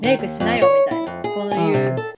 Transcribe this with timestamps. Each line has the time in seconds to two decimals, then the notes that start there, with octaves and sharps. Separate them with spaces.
0.05 D#3
0.19 D#2
0.40 F2
0.62 C#5
0.91 E4
1.07 F2
1.24 G#4
1.51 G#5
1.74 C3
1.97 A4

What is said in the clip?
メイクしなよみたいな、こういうう